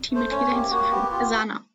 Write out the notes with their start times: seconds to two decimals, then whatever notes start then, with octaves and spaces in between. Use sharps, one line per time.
0.10 A3
0.15 C5
0.31 C#4 C#5
0.51 A#3 G4
0.71 A#3 F#4
0.91 B3 G4
1.11 F4 G4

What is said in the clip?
Teammitglieder hinzufügen. Asana.